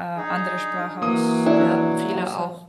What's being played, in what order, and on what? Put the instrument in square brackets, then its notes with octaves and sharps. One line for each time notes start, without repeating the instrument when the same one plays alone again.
[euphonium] D4 [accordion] D#4 G#4
[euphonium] E3 [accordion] F#3 [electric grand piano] A#3 D#6
[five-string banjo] D4 E4